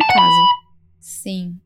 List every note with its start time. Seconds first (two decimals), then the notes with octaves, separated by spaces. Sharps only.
0.01 A5
0.10 F#5
0.19 B5